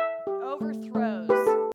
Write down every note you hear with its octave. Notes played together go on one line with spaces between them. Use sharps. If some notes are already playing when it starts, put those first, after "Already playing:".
Already playing: E5
G4
A3
A3
G4 B4
A4